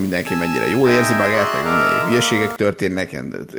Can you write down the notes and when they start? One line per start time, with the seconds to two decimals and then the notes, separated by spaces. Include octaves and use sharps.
0.26 G#5 A5 E6
0.85 G#3 D#4 D#5 E5 G5 G#5
1.33 F#4 G#4 D5 E5 C6 F#6
1.65 G#3 A4 A#4 E5 A#5 D6
2.11 A#3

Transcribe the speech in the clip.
mindenki mennyire jól érzi magát, meg minden hülyeségek történnek,